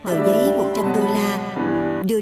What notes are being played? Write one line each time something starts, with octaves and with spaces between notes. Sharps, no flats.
A2 G3 D4 E5
D5
E5
G5
C6
B5
B2 F#3 B3 A5
A5
B5
G2 E3 B3 D4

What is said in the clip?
tờ giấy 100 đô la đưa